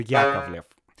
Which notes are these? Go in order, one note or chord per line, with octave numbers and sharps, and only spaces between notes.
C#3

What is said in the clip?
Яковлев,